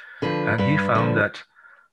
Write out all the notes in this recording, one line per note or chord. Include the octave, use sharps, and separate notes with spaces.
D3 F3 B4
G2 B4
D3 F3